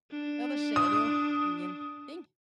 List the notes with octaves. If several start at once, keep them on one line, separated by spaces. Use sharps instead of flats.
D4
D#6